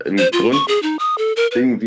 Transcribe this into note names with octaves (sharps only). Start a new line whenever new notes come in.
C5
F4
C#6
G#4
D#4
D#6
A4
A#4
B4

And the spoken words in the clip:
im Grundding, wie